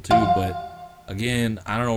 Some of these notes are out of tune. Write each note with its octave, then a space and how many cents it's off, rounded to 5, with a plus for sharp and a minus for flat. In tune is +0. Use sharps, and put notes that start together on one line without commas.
F4 +5 F5 +20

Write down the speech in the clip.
too. But again, I don't know